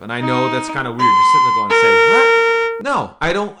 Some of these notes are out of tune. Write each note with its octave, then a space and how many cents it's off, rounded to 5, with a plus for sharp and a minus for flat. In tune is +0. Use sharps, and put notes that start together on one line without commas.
D#4 +15
C6 -35
A#4 -25